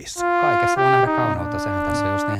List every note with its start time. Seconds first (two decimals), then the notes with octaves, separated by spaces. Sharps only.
0.18 F4
0.77 G4
1.06 D#4
1.36 D4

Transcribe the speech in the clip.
kaikessa voi nähdä kauneutta, sehän tässä on just niin